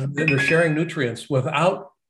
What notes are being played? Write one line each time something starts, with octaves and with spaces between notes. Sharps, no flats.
A#6
D#7
G#6
D#7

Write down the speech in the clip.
Uh, they're sharing nutrients without